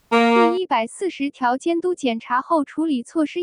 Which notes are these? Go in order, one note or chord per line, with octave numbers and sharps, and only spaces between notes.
A#3